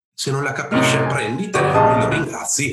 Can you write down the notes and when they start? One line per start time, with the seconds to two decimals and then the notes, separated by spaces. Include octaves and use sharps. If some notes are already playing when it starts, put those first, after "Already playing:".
0.72 F#2 A2 C3 A#4 D#5 F6
1.06 G#5
1.54 G1 B3 F#4 G4 D5 D#7
1.74 A#1 C#3 D#5 A5 D#6
2.08 D2 F#6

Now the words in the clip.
se non la capisce prendi, te ne vai, lo ringrazi.